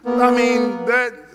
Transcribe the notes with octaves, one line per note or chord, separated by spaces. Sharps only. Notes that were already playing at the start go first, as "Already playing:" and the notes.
A#3 B3